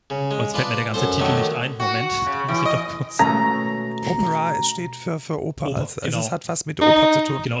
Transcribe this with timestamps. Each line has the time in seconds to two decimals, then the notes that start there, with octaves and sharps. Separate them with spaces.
0.10 C#3
0.31 G#3
0.54 D4 F4 B4 D5
0.94 F#2 A4 C5
1.19 D3 D#3 F#3 A3
1.80 F#4
2.26 C#3
2.48 E3
2.65 D#5
3.19 B2 A3 C#4 A#5
6.81 D#4